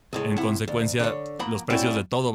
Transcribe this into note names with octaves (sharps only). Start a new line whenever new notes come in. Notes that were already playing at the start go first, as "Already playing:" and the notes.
C#2 A2 G#3
C3 E4 F#5
D2
D3 C#5
F3 A#3 F#5 B5
G3 A3 C4 C#4 E4 F#4